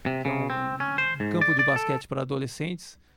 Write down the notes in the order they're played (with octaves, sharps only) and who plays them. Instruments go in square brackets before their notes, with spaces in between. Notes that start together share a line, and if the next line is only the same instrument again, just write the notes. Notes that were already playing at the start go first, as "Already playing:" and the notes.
[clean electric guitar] C3
C#3
C4
C#4
C5
G#2
D5
D5
A4